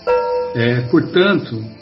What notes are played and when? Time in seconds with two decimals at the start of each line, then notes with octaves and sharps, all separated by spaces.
0.07 B4 D5 A#5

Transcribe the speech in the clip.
É, portanto,